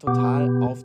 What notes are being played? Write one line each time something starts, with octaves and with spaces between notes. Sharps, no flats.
B2 B3 G4